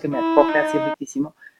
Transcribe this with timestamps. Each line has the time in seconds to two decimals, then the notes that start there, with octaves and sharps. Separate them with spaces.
0.14 E4
0.48 D#4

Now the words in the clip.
que me acoge así riquísimo.